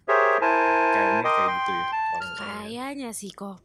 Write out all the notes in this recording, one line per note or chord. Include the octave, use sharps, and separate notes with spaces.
G4 G#4 A#4 C5 C#5 E5
E4 A#4 C5 G#5 A5
A#4 D#5 G5 C6 D6 D#6
G5 C6
A5
F6